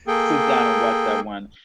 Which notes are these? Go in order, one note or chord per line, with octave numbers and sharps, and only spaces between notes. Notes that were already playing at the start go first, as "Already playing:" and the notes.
A#3 G#4 A4 G5